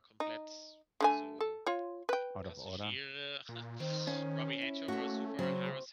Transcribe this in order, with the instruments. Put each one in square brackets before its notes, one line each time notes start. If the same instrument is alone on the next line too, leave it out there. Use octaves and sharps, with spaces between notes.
[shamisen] D#4
D3 A3 G#5
A4
F4 C#5
B4 G5
[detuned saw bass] A#2
[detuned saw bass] D#3 [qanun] C4
[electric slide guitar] C#4 [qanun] F5
[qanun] E4
[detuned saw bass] A3 [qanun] A#3 E5 [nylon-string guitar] F#4
[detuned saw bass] C#3 [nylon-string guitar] F#3 [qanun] C4 F#4